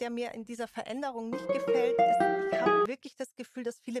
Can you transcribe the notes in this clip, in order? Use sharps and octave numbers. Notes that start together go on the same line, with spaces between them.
C5
C#5
A#4
F5
G4
E5
G#4